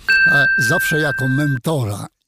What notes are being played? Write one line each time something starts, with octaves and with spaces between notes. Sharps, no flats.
G6 E7